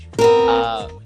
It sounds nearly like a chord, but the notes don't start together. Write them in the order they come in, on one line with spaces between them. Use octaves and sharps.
A#4 C4 B3